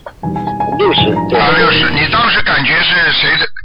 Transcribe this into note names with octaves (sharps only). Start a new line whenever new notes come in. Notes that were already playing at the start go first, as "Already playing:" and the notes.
E1 E2 D#3 G3 G#5
G#5
G#5
G#5
G#5
A#5
A#1 G#2 E3 G3 G#5
A#5
G#5
B4
A#4
E1 E2 D#3